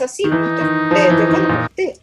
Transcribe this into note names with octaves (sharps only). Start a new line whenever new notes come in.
D#3
E3 D#4
D#3
F3
E3
D#3
A#2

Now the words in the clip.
así, como estoy eh, trocando con usted.